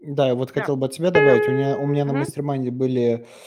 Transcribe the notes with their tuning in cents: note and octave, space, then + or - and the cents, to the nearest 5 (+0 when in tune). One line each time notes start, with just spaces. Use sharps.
G#4 +25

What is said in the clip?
Да, вот да. хотел бы от себя добавить. Да. У меня, у меня угу. на мастер были